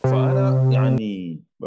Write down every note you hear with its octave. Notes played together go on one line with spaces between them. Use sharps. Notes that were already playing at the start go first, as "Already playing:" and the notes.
C3